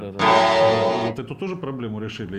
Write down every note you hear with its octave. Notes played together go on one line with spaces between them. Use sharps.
F#2 A2